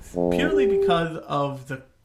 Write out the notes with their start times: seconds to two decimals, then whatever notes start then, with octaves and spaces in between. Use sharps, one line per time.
0.16 F2
0.50 G4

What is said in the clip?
purely because of the